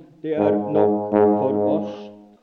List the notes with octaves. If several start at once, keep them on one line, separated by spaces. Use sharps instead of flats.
G#2
G#2
G#2
G#2